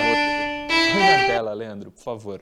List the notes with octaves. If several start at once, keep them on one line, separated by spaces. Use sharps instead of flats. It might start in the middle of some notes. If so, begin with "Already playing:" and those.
Already playing: D4
E4
G4